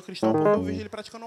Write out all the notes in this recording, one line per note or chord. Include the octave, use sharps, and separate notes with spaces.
A2
D#3
G#3
F#2